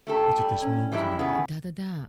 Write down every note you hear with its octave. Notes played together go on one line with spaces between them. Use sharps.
A3 G4 A4
G3
C#4
E3 F3 G3 G#3 E4
A2 C#3 B3 G#4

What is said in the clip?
И четеш много, знам. Да, да, да.